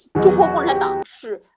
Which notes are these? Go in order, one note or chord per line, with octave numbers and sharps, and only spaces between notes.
E2 B2 F#3 F#4
F#4
G4